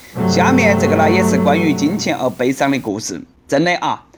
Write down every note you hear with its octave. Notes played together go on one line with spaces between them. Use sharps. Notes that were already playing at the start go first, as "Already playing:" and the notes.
G2 C3 F#3 A3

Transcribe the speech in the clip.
下面这个呢，也是关于金钱而悲伤的故事，真的啊。